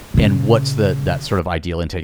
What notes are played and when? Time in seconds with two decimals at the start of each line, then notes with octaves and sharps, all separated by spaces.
0.14 A#2 C#3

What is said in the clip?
and what's the that sort of ideal intake?